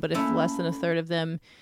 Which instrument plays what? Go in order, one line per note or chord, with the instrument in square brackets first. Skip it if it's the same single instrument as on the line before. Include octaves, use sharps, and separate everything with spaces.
[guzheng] A3 C#4 E4 A4 [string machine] A#3